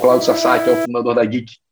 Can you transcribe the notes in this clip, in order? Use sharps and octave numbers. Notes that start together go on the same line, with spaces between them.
E4
D#4
E4
E4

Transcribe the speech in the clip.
Claudio Sassá, que é o fundador da Geek,